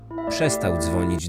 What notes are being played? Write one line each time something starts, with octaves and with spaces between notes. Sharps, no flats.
E4
E5
A3 D5
G4
A3
E4
E4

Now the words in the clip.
Przestał dzwonić